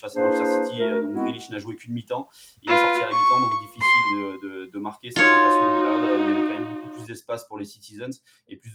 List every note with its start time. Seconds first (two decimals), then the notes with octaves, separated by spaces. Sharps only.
0.15 A#3 D4 E4 G#4 B4 C5
0.79 A3 F#4 A#4
1.14 G#3 B3 C4 E4 F#4
2.67 F4 B4
3.11 C#6
3.81 C6
5.16 D#4 F4 F#4 C#5